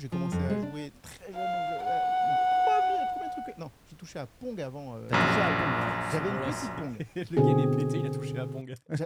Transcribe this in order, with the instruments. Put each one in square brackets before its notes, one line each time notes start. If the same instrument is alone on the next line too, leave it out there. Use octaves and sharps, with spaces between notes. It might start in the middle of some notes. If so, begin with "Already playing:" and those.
[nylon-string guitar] F3
F2
G#3
D4
[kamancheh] F5
F#5
[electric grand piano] A#1 F#2
[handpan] B2 D3 C4 G#4